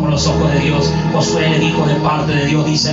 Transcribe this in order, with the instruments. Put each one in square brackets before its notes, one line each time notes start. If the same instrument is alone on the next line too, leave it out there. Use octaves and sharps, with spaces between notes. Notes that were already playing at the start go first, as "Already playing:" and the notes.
[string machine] E3 G#4 A5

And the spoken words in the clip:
con los ojos de Dios. Josué le dijo de parte de Dios, dice